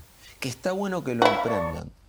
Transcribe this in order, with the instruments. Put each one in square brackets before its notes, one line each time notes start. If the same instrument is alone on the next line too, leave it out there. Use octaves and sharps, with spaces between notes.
[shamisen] E4 F#4 [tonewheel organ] F5 B5
[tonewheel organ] D5 A5 C#6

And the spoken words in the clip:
que está bueno que lo aprendan,